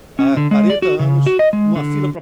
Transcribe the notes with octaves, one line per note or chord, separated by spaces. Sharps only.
C#4
D3
G#3
D5
F#4
C#3
F#4
D#5
G#3
D3